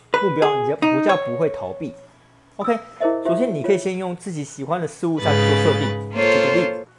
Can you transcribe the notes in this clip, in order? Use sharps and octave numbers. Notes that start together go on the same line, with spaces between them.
B4
G#4
D#4
C#5
D#6 E6
E4 G#4 A#4 C5 D#5 E5
F4 G4 C5 E5
F4 C#5
G#2 C#3 B4 A6
A#3 F4 A4 C5 C#5